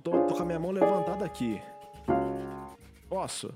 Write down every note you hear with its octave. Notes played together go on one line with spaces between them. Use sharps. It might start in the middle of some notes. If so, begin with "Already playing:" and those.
D4 F4 G#4 C5 C#5
G#4 D5
C#2 F#4 F5